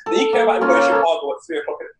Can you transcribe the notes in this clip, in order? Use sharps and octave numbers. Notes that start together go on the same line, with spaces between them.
A4
A#3
A#3 C#4 F4
A4 C#5